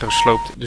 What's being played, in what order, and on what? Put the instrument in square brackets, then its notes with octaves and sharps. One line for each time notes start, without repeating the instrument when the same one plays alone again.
[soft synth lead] A#5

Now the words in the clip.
gesloopt. De